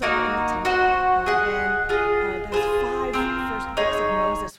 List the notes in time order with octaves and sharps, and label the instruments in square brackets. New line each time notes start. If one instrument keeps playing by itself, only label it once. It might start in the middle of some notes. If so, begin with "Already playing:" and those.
[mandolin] A#3 D#4 F#4
F#4 C5 F#5
G#4 D#5 F#5
F4 G#4 D#5
F4 G#4 C5
C4 F4 A#4
D#4 G#4 C#5